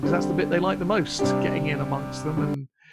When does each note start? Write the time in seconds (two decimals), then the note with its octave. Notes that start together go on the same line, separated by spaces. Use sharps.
0.03 D3 G3 C4 G4
1.19 C3 G3 D4 G4
2.37 D3 G3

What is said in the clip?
because that's the bit they like the most: getting in amongst them and